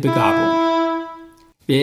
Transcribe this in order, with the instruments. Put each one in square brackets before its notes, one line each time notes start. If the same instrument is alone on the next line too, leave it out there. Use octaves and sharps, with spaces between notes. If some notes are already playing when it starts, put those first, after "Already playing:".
[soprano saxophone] E4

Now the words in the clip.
Begabung. Wer